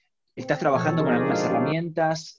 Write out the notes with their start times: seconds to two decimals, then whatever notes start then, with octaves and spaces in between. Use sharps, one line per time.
0.37 C4
0.72 B2 F3 A4 C#5
0.97 D3 D#4 G#4 A#4
1.12 C4 G#4 C5 D5
1.26 G#3 D4 D#4 F4 F5
1.48 C#4 G4 A4